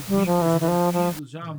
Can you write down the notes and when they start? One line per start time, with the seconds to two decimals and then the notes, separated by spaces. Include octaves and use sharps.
0.08 G3
0.26 F3
0.42 E3
0.61 E3
0.68 F3
0.93 F3